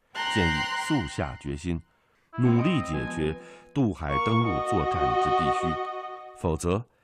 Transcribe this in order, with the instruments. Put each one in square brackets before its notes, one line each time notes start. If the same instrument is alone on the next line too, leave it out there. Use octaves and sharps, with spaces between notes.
[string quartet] G5 A#5 C6 F#6
[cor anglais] E4
[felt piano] A2 C#7 [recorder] C4
[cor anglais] D#5 [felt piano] D#6 D7
[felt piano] F3 B3 [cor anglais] G#5
[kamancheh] A#3 C#6
F#4 D#5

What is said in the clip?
建议速下决心，努力解决渡海登陆作战之必须，否则